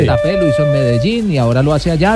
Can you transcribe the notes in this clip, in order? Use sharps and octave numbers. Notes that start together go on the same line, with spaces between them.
D5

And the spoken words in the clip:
Santa Fe, lo hizo en Medellín y ahora lo hace allá.